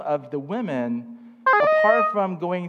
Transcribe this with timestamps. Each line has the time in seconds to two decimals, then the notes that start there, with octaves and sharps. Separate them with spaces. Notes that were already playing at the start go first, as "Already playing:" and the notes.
1.46 C5
1.53 G#4
1.60 D5
1.67 D#5